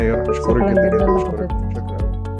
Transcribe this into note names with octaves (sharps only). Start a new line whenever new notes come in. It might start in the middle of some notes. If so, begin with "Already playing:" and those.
F#4 D5
A4
F4
G5
D5
A4
F4 F#4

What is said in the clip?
نير هشكرك شكراً جدا جداً. لحضرتك.